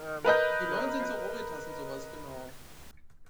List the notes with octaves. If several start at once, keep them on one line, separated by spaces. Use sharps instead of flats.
A#4 B4 D#5 G6